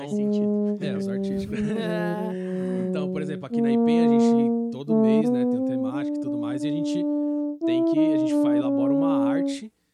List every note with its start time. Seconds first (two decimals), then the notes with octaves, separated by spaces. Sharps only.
0.12 G#3
0.80 G3
1.48 G#3
1.82 F3
2.16 F#3
3.53 A#3
4.89 A3
5.24 B3
5.58 C4
5.92 D4
6.25 D4
6.60 D4
7.62 E4
7.96 D#4
8.29 D4
8.64 C#4